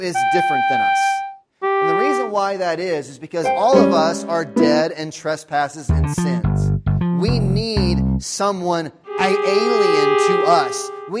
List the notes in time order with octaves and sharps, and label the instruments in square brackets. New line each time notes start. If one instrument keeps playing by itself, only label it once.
[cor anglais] G5
G4
[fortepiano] C5 G5
G3 G#3 C#4
B3 E4
[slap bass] D#2
D3
F3
G1
G1
F3
F1
C2
[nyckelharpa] G4 G#4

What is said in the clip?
is different than us. And the reason why that is, is because all of us are dead in trespasses and sins. We need someone alien to us. We